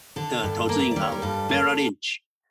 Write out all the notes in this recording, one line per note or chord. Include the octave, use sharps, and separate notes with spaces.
D3 A4
G2
A#3
E5
D5
G3
C#5
A#4
G2 A4
A#3